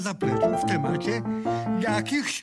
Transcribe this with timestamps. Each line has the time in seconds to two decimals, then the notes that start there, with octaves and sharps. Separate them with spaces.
0.22 A2 G4
0.32 A4
0.42 F3 A#3 E5
0.53 G5
0.63 A2
0.84 F3 A#3
1.05 A#2
1.25 A3
1.45 A#2 F5
1.66 A3
1.87 A2